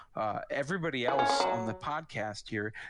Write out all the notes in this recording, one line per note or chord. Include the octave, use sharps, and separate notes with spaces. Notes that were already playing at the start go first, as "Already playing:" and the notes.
E3
C#4
C#4
F#3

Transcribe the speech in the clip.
Uh, everybody else on the podcast here